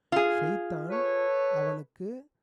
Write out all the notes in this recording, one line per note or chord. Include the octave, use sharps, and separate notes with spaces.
F4 G#4
A4 B4 C#5